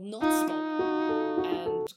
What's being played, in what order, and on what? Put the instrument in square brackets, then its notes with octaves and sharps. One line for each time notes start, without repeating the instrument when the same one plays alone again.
[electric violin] D#4 [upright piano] F4
[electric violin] D#4
[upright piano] F#4
A4
F#4
F#4
A4